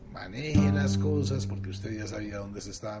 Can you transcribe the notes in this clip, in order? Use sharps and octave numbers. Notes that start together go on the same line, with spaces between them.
G2 G3